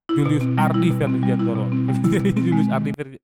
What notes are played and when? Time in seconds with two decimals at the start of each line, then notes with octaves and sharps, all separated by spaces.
0.09 E4
0.26 B2
0.41 C4
0.58 G3
0.74 E4
0.90 B2
1.07 C4
1.23 G3
1.39 E4
1.55 B2
1.72 C4
1.88 G3
2.04 E4
2.20 B2
2.37 C4
2.52 G#3
2.70 D#3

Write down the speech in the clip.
Julius Ardi Ferdijantoro. Jadi Julius Ardi Ferdi